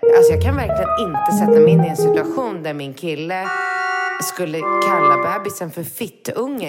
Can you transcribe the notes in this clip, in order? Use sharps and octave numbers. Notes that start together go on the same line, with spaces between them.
A#4
F2
D2
E5
D#6
G#5
G#3
A#4
E3
G5
G#4
E4
F#4 G4 F6
G3 F4 C6 D6